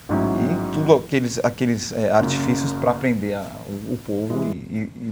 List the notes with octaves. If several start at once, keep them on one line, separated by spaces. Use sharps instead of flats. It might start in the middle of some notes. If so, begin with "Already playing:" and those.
A1 G#2 F#3 C#4 E4
F#1 F#2 C#3
E3 G#3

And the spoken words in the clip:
e tudo aqueles, aqueles é, artifícios para aprender a, o, o, povo e, e, e,